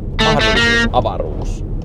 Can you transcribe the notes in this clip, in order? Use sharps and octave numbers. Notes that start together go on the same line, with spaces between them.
A3
A3
A#3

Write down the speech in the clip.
mahdollisuusavaruus,